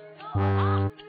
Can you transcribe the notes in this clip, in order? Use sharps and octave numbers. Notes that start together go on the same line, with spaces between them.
G2